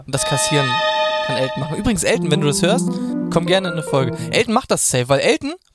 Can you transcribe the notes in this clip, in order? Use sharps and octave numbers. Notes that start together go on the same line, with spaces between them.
D#5 A5
F3
G3
F3
B3
D4
F3
C5
F6
A#4
E3
A#2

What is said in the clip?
Und das Kassieren kann Elton machen. Übrigens, Elton, wenn du das hörst, komm gerne in eine Folge. Elton macht das safe, weil Elton,